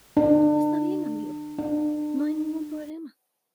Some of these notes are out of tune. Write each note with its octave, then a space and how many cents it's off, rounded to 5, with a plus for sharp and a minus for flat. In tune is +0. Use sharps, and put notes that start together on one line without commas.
D4 +35
D4 +35